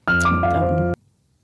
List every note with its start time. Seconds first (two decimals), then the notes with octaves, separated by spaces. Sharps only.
0.08 F2 F6
0.25 D6
0.43 F2 F5
0.61 C5
0.78 F3